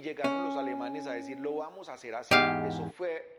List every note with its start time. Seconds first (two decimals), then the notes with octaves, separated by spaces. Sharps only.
0.24 C#4
2.31 E2 G#2 G4 D#5 F5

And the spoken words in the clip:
llegaron los alemanes a decir, lo vamos a hacer así. Eso fue